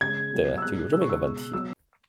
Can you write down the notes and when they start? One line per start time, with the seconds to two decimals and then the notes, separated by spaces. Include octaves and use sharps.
0.01 C#3 G#3 G#6
0.32 B2 F#3
0.58 E6
0.62 B2 G#3 F#6
0.92 C#3 G#3 E6
1.01 C#6
1.09 E6
1.22 B2 G#3
1.53 B2 F#3 E6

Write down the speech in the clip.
对吧？就有这么一个问题。